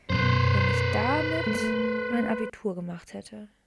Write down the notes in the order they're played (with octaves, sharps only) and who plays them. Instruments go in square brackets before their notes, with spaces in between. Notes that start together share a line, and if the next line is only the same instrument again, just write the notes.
[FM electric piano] F#2 B2 [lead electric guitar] B4 C5
[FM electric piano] A3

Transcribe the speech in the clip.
wenn ich damit mein Abitur gemacht hätte.